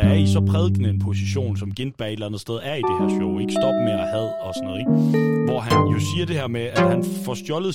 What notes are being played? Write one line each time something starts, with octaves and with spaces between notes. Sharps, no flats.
G2 G3
F#4 A5 D6
G3 D#4 F#4
E5
C4
D#3 A#3 C#4
A4
G2 D3 D#3 C6
F3 G3 F4 C#5